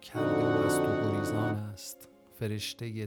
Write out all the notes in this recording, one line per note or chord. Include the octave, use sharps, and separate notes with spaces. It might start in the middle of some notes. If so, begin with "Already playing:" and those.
F2 D3 D#4 F#4 F#5